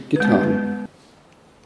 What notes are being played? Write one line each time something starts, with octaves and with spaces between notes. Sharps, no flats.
G#3 B3 B4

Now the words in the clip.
getan.